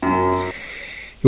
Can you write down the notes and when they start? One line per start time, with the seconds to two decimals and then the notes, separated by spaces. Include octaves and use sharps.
0.02 F#2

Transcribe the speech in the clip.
It